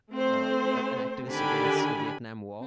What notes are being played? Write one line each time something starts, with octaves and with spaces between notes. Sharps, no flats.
A3 C4 C5
D3 D#3 D4 G4 G#5 B5